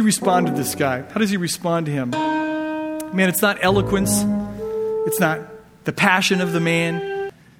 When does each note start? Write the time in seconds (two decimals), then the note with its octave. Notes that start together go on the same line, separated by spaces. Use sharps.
0.22 F#3 B3 G4 A4 C#5
0.44 D4 F#4
0.59 F#2
2.13 D#4
3.67 A1
4.05 G#3
4.58 A4
6.33 G4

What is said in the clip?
respond to this guy? How does he respond to him? Man, it's not eloquence, it's not the passion of the man.